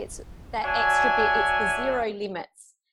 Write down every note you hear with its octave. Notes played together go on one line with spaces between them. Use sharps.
D4 F#4 C#5 E5 G#5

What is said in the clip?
It's that extra bit, it's the zero limits.